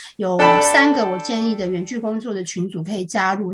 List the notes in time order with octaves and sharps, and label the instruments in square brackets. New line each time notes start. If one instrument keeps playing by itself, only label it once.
[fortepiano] D4 A4 G5 A5 B5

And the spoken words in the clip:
有三个我建议的远距工作的群组可以加入。